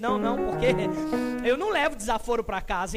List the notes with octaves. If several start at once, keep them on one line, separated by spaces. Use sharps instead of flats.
G#3
C#4
F#4
D#3
F#3
D#4
D#4
B3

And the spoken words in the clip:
Não, não, porque eu não levo desaforo para casa.